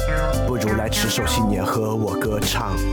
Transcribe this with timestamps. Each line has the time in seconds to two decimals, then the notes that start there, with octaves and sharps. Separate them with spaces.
0.08 D#3
0.67 G3
0.96 G#3
1.17 C4
1.26 B3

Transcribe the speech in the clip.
不如来持守信念，和我歌唱。